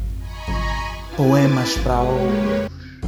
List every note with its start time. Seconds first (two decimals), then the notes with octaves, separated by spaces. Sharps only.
0.17 D#5 G#5 A#5 B5 C#6
1.00 E4 B4 G#5 D6 A6
1.88 G#3 A#3 G4 B4 C#5